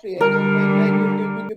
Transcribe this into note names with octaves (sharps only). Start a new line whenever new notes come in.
D3 G3 A#4